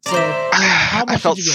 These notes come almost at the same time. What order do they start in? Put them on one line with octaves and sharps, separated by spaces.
D5 A#5 C6 C5 E5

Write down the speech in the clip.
So, I felt did you get?